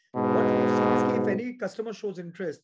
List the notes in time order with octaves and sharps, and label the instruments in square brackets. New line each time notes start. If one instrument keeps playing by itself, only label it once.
[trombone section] G#2 B2